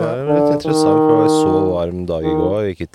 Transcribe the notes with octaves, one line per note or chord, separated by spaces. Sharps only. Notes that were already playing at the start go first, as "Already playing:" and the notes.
D3
D#3
D#3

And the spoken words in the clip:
var jo litt interessant, for det var så varm dag i går. Gikk i